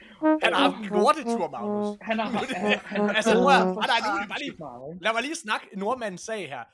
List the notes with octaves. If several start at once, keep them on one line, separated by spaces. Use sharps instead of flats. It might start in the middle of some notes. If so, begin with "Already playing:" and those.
D#4
C#4
G#3
A#3
G#3
G#3
G#3
F#3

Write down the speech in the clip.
Han har haft en lortetur, Magnus. Han har, han, han, har altså, prøv at, for nej, nej, bare lige, lad mig lige snakke nordmandens sag her.